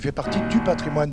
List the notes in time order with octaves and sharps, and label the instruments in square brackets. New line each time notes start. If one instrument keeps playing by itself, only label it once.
[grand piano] G#1 A#2 G3 F#4 D#5 F#5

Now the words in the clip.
fait partie du patrimoine